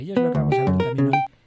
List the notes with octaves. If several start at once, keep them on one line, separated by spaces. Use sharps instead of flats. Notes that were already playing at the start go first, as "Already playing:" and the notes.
B3
D2
G4
F#2
A#4
C#3
G5